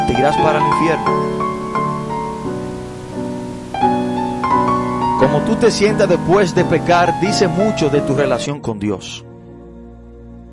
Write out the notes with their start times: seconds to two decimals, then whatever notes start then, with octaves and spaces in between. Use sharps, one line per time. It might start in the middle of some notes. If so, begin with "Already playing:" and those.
Already playing: D3 F3 A3 G5
0.15 G5
0.32 A5
0.37 D3 F3 A3 G#5
0.60 B5
0.72 C6
1.06 D3 F#3 A3 C6
1.40 C#6
1.75 D3 F#3 A3 C6
2.10 A#5
2.44 B2 F#3 B3 D4
3.12 B2 F#3 B3 D4
3.74 G5
3.81 B2 F#3 B3 D4 G#5
4.16 A5
4.44 C6
4.51 B2 F#3 B3 D4 B5
4.68 C#6
5.02 A#5
5.19 D#3 G#3 B3 D4
5.88 D#3 G#3 B3 D4
6.57 C3 E3 G3 A#3 C#4 A5
6.91 G#5
6.99 A5
7.06 G#5
7.25 C3 E3 G3 A#3 C#4 F5
7.60 E5
7.94 E3 G#3 C#4 D#5
8.17 D5